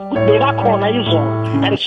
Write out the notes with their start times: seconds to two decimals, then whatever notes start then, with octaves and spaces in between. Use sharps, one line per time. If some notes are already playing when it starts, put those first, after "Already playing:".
Already playing: G3
0.15 A2 C#5
0.61 G3
1.06 A2
1.53 C#3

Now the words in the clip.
kuthi bekakhona izolo. Yes. that is